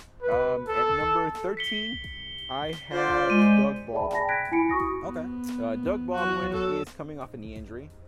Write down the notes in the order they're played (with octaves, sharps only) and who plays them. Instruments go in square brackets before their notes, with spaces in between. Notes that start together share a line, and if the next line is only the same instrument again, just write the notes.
[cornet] B4
A4
[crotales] B6 C#7 G7
[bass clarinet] F4 [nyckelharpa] C5 D5
[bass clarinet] G#3 [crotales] D#7
[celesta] G#4 D5 E5 G5 A5 B5
G5 G#5 B5 A#6
G5 F#6 G#6 A#6 B6 D7
E4 G#5 B5 C#7 D7
F#4 C#6 D#6 A#6
[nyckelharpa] B3
[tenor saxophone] F#3 [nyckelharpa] F#4
[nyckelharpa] A4